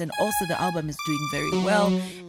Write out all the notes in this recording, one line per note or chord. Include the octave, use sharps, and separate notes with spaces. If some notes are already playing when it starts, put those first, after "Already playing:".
G#5
D6
F#3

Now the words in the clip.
And also the album is doing very well. Mm.